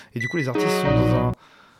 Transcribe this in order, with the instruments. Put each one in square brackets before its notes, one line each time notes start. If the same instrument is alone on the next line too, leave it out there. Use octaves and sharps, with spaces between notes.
[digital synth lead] B6
[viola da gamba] F#3 [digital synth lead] D#4 [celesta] G#4
[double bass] A#1 [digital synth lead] D#4 [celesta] D5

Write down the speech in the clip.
Et du coup, les artistes sont dans un